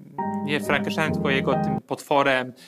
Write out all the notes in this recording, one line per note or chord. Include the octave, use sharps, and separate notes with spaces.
G#2 G3 G5 A#5
G#2 G3 D#5
F2 D#3 G#3
D#3 G#3 D#5 G5